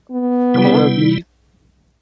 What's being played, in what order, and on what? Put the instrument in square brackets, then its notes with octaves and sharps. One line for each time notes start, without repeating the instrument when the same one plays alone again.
[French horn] B3
[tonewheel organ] C3 G3 E4